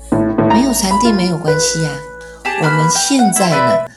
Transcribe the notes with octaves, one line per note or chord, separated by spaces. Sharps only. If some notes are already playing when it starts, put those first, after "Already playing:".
A2
A2
A#5
B5
F4
B4
G4 G#4 A5
A#3 B4 B5 F6
G5
F#5
E4 C5
B4 D5 E5 B5